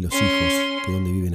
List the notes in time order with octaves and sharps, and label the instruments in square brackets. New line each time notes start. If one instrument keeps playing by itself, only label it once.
[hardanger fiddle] C#4 C6